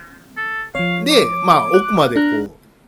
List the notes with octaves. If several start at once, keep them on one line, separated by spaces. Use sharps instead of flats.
A4
F3 C#5 F5
D6
F#6
D4 A#4 F#6